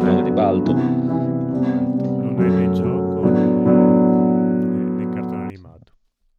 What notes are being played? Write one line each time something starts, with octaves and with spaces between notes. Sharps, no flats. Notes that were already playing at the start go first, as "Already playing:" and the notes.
Already playing: G2 D3 F#3 B3
G2 D3 F#3 B3
C3 E3 B3 E4
C3 E3 B3 E4
C3 G3 B3
C3 G3 B3
F#2 F#3 A3
F#2 F#3 A3
A2 F#3 B3 D4
A2 F#3 B3 D4